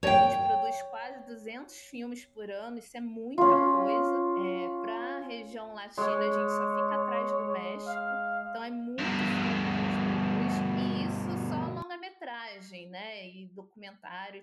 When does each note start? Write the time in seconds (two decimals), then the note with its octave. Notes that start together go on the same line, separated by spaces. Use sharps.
0.03 C#5 G5
3.38 C#4 F4
5.97 G#3 C#5
7.86 F5
8.98 G2 B2